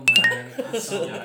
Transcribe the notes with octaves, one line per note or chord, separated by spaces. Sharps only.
E7
F7
A#6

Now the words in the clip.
marah atau